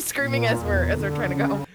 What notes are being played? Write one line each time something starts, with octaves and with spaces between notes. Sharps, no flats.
A#2
E2
D3
C#3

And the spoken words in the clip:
screaming as we're as we're trying to go?